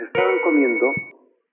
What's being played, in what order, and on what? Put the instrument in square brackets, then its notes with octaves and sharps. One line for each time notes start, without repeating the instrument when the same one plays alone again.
[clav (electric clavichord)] A#4 B4 [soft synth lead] C#7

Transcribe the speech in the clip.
estaban comiendo,